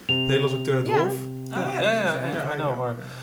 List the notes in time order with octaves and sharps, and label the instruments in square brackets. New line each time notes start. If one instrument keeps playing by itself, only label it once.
[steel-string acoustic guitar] C3 [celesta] F7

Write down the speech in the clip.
Nederlands acteur uit Ja. Wolf. ah, Ja, ja, ja, ja, maar